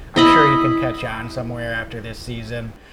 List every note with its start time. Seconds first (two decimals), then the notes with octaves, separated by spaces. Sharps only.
0.16 E4 D#5 B5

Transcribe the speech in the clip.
I'm sure he can catch on somewhere after this season.